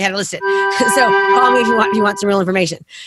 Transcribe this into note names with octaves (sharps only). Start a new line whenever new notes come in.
G4 B5 G6